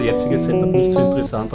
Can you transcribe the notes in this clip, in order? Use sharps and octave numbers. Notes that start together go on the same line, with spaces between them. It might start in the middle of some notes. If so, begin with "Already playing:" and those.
Already playing: D4 D5
B3
E3
F#3
F#3
C#4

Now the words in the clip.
jetziges Setup nicht so interessant,